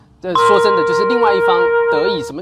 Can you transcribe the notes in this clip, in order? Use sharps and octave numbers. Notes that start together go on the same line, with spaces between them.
A#4 C6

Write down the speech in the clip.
这说真的，就是另外一方得意什么？